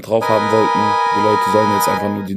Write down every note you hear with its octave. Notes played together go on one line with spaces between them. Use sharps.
A#4 B4 D#5 G#5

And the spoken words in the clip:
drauf haben wollten. Die Leute sollen jetzt einfach nur die